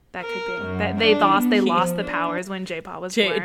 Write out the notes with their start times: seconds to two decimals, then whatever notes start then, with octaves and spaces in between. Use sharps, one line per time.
0.21 A#4
0.61 F#2
1.00 D4
1.36 B3
1.70 F3
2.01 D4